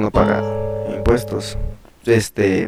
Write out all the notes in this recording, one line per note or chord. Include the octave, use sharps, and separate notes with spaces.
G#2 A4 C#5 D5 A#5